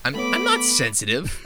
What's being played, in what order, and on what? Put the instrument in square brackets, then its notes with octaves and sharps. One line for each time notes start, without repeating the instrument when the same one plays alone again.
[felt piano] A3 B3 C#5 [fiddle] B5 D6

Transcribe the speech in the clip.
I'm I'm not sensitive.